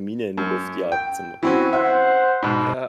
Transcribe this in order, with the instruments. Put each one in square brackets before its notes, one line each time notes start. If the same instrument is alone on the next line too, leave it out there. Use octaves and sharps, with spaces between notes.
[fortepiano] F#2
G5
[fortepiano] E3 C4 C#4 [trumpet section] F#4
[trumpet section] C5 F#5 [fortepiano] E5
[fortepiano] G#2 B2